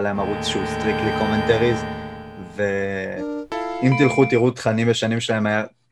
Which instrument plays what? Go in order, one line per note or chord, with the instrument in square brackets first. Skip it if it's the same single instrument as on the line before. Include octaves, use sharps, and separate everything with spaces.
[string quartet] D#2 A2 D3 G#3 G5
[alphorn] D4 [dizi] A#4
[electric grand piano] E4 A4 [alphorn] F4 [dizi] F5
[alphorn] A3 [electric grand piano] B5 [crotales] D7